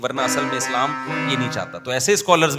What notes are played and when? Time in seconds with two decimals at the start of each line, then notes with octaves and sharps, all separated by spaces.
0.16 C3 C4 D#4 B4 D5
0.61 C3
1.07 D#3 C4 D#4 B4 D5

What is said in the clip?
ورنہ اصل میں اسلام یہ نہیں چاہتا تو ایسے اسکالرس